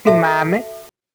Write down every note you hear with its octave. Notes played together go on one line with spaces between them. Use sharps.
F#4 A4 E5 A5